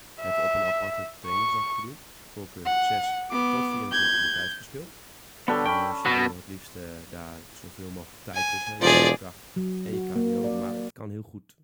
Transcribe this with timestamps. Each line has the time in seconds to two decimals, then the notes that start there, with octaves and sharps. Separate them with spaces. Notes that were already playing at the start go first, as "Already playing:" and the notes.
0.22 E5
1.26 C#6
2.66 F#5
3.32 B3 D6
3.92 G6 G#6
5.48 D3 G3 B3 D4 A4 C#5
5.66 C#4 D5 G5 B5
6.06 B2 F#4 B4
8.34 G#5
8.81 E1 F3 G#4 D5
9.56 F#3
9.93 F#4
10.16 A#3
10.44 D5